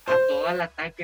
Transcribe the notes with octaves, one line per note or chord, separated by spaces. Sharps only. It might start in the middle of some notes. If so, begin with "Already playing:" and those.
C5